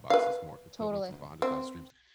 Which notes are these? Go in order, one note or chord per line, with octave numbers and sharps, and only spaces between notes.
B4 F5
C4